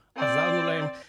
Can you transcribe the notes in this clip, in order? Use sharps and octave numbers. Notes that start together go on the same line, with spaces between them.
C4 D5